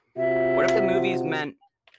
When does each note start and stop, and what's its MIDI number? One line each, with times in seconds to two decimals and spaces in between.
0.17 1.40 48
0.17 1.40 65
0.17 1.40 66
0.17 1.02 76